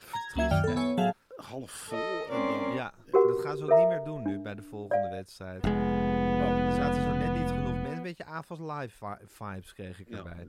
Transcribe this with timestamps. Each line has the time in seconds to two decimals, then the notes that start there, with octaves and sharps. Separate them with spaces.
0.13 A#5 G#6
0.35 C#2 F#3 A#3 E5 G#6
0.51 F#2 D#3 D5 G5 F6
0.64 B3 A4
0.76 B3 E4 C#5 G#5
0.98 A2 F#3 G#4 E5 F5 A5
1.89 A4 D#5
2.30 C4 C#4 A#4 C#5 D5 C6
3.14 F#4 G4 A#4 B4 F#5
3.68 A4 A#4 E5 A#5
4.26 D4
4.91 D5 F5
5.64 F1 G#3 B3